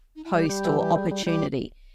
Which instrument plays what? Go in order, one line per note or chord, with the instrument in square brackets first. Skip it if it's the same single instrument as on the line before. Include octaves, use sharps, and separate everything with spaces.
[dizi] D#4
E4
[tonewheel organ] G3 [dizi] G4
[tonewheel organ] G3
E3
G3
[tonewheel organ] G3 [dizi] G#4
[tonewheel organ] G3
[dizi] E4
[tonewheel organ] G3 [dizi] G4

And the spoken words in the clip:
post or opportunity.